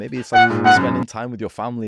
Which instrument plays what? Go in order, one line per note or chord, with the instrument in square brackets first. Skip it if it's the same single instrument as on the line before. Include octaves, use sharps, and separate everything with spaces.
[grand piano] A#2 [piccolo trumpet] F#5
[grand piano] G#2
[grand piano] G#2 [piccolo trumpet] F#5
[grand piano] F#2